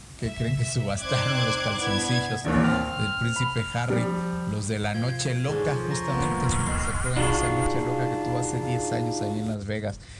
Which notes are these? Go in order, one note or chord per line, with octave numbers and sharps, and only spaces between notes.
E5
C4 D#4 D5 D6 F#6 G#6
B3 D4 E4 G#6
D#1 A1 D#2 D5
C4 F6
B5
F3 G3
F3 C5 G5 G#6
G#2 D3 C#4 D4 G#4
F3
A#5 C#6 A#6
A#3 B3
C4 D#4 A4 C7
D4 D#4 F4 F#4 G#4